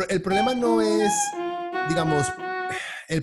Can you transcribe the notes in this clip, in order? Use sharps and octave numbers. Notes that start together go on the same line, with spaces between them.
G5
E4
G#5
F4
F#4
F#4
F#4